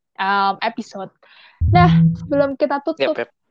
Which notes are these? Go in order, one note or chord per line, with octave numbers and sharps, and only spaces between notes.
E2
G#2
E3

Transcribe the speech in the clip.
um, episode. Nah sebelum kita tutup yep, yep.